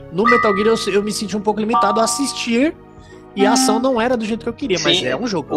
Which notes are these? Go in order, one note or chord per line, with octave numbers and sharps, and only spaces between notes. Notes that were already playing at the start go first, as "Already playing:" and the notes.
D6 D#6 A#6 B6
F#5 A#5 D6
C4